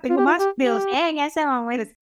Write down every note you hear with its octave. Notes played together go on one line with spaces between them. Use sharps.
F4
G4
F4
G4
G4